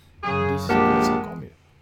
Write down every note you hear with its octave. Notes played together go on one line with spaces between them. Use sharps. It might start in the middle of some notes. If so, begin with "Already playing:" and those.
F#2 C#3 G#4
A#1 G#3 G4 A#4 F#5 A5